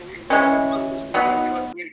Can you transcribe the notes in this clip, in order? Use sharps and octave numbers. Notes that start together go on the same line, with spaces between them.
E3 G#3 C#4
F#3 B3 D#4